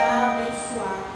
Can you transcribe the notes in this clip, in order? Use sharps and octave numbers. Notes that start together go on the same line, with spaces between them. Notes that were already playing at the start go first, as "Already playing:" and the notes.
Already playing: D#5 G5
A#3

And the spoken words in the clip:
abençoar.